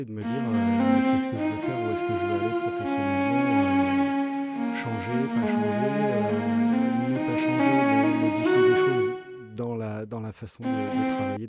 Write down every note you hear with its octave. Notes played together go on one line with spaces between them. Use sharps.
A#3
A#3
C4
D#4
F4
C#4
A#3
G#3
A#3
C4
D#4
C#4
D#4
F#4
C4
C4